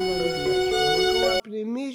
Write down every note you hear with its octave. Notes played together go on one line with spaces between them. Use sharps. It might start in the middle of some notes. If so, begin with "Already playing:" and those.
Already playing: F#4 F#5
B4
F#4
A4 F#5
F#4
C#5